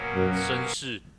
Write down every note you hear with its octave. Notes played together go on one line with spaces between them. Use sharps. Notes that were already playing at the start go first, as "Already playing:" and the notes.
Already playing: B2 F#3 A#3 C#4
F#2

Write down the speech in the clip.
绅士